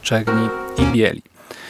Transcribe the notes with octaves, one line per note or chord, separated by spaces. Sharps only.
C4 F#4 A#4
D#2 A#3 C#4